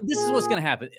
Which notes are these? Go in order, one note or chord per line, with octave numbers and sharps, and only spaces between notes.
A#2 G#4